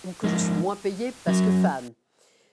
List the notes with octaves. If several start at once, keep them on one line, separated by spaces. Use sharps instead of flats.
F3 G#3 D#4 A#4 D#5
F#3 C#4 F#4 A#4